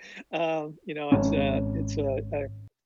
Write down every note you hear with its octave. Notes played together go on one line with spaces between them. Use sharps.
G#1 C#4